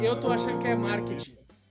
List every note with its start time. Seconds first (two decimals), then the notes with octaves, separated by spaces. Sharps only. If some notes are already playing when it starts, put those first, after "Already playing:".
Already playing: A#2
0.24 F3 A#3
0.67 A#2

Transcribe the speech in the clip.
Eu né, tô achando que é marketing.